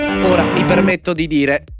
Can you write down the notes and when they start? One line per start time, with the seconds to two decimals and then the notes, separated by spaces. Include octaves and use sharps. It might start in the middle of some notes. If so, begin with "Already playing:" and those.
Already playing: D4
0.08 G3
0.23 F2
0.39 A#3
0.54 D3
0.69 G3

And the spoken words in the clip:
Ora mi permetto di dire